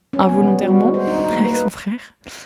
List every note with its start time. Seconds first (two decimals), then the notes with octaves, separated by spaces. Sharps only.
0.13 C#4
0.29 B3
0.42 G3
0.62 F#4
0.80 G#3
0.94 C5
1.07 D#4
1.19 D#4
1.31 A#3
1.45 B4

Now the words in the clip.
involontairement avec son frère.